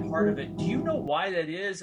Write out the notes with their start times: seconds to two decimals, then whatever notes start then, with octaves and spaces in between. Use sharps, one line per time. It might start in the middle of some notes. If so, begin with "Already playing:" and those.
Already playing: A#1 G#2 E3 G3
0.19 G#3
0.57 A#1 G#2 E3 G3